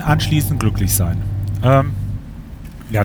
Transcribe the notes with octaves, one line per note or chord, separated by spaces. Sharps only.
G1 G2 A#2 D#3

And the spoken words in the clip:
anschließend glücklich sein. Ähm, ja,